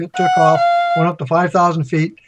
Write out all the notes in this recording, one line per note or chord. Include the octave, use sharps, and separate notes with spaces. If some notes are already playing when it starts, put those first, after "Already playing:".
F#5
F5